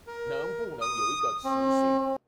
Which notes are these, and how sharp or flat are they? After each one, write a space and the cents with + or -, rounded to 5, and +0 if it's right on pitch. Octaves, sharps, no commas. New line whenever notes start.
A#4 +15
D#6 -10
C4 +40